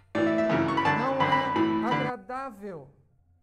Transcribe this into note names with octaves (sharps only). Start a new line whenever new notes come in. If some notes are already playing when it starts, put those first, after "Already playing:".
A2 E3 D5
E5
E5
F#2 C#3 E3
C#6
B5
F#2 D3 A5
F#2 D3 B5
B5
A2 E3 B5
D3 B5